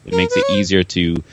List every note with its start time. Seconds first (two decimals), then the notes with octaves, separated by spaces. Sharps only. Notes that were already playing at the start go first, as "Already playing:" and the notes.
0.11 A#4
0.30 B4
0.43 C#5
0.55 C5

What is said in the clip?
It makes it easier to